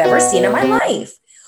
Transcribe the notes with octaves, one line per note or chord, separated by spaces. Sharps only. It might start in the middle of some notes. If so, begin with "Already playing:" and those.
B2 F#4
B2
C3 C4